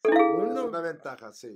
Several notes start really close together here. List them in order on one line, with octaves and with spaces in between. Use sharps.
A4 D4 E4 F5 G#4